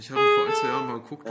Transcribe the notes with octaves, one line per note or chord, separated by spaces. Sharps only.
G#4
A4